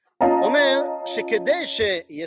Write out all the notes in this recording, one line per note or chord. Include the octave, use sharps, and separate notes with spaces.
C#4 F4 D#5 F5 A5 A#5